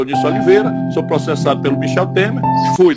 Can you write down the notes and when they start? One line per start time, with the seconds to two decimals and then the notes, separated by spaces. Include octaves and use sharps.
0.13 C3 G5
0.39 C3
0.65 F3
0.90 C3
1.16 F3
1.41 F3
1.66 C3
1.92 C3
2.18 F3
2.43 C3 A5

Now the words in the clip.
Eunício Oliveira, sou processado pelo Michel Temer, fui,